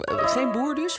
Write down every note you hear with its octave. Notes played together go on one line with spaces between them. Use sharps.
C#5
E5
D#5
E4